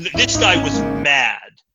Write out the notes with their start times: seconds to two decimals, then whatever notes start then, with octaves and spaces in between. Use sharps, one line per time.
0.14 G#1 E4
0.34 G#1 D#4
0.55 D#3 C#4
0.74 G#2 A#3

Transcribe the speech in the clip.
this guy was mad.